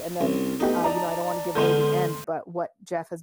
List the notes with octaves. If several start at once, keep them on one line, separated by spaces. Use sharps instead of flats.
C2 C#4
A3 B3 D#4 G4
D5 A5 A#5
D3 G#3 B3 C6 F6 G6